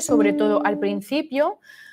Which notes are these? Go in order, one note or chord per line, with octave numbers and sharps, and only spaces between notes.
D4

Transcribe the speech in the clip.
sobre todo al principio,